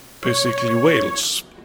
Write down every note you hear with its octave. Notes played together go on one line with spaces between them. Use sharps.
C#5